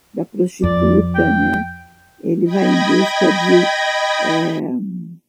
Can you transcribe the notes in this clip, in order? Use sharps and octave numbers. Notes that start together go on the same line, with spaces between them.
F2 D5
G5
D#5 G5 B5 G#6 A#6